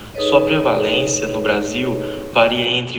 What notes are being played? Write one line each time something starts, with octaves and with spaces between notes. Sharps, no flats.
D#4 G#4 A4 B4 C#5 D#5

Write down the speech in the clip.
Sua prevalência no Brasil varia entre